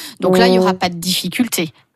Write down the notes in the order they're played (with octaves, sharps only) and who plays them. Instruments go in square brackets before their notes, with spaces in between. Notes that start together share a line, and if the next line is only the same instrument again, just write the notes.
[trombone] F#3